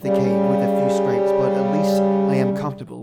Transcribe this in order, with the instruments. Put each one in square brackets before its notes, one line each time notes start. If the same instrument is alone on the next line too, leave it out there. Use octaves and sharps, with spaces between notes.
[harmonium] C#3 G3